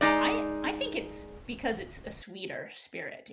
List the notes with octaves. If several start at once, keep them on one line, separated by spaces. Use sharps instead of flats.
G#3 D#4 D5